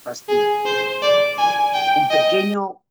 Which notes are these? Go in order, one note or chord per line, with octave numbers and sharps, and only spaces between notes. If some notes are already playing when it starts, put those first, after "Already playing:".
G#4
C5
D5
G#5
G5
D#5